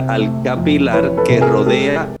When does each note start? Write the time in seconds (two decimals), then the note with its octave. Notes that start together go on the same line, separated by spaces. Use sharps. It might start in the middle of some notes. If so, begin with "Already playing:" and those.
Already playing: C3
0.20 A3
0.57 F2
0.93 E3 B4 C#5
1.17 A4 B4
1.29 C3
1.41 G#4 A#4
1.66 G#3 G4 A4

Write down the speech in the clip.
al capilar que rodea